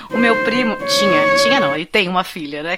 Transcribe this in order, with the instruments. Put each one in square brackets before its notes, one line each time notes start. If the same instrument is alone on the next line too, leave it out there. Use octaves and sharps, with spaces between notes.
[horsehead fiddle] C5
C#5